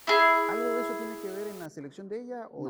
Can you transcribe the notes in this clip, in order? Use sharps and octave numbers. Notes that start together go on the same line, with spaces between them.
E4 G#4